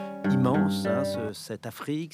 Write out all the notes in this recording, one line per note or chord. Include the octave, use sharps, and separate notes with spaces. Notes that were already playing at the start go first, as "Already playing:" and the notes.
Already playing: G3 C#4
G2
G2
G3
C#4